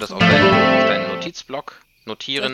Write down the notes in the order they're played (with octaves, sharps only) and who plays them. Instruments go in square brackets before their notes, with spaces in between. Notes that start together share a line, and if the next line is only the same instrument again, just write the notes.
[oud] F3 [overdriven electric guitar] A3
[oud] D3
G3
C4